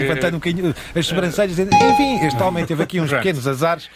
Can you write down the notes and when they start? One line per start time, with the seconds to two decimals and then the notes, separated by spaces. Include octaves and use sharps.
1.72 G#5
1.80 A#4
1.89 G#5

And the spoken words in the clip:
levantando um bocadinho as sobrancelhas, dizendo, enfim, este homem teve aqui uns pequenos azares.